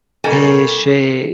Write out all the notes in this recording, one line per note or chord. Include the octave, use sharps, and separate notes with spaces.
B2 G3 C#4 A4 A#4 G#5